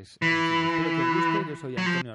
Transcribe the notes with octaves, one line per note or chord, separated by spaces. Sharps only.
E3
F#3
F3